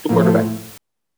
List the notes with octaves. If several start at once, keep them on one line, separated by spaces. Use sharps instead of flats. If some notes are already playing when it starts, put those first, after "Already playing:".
A2 F3 A#3
A3